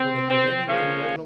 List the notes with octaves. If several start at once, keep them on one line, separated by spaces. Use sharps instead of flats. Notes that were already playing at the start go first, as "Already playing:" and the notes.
Already playing: C4
C4
C#3 F3 G#3 A#3 C#4